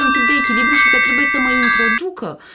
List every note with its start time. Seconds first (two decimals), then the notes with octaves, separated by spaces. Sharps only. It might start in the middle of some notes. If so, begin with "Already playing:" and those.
Already playing: D6 G6
0.15 B6
0.44 C7
0.73 D6 G6 C#7
1.03 B6
1.34 C7
1.63 D6 G6 G#6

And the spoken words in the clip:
un tip de echilibru și că trebuie să mă introducă